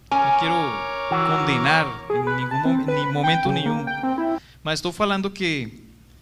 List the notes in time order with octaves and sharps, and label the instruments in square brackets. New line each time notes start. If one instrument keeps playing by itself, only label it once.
[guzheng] C#4 [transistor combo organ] A#4 C#5 D6 [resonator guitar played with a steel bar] G#5
[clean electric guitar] E3 F#4
[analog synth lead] G#4
B4
A5
C4
B4
G5
C#3
A#3
G5
C4
E4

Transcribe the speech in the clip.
não quero condenar em nenhum em momento nenhum, mas estou falando que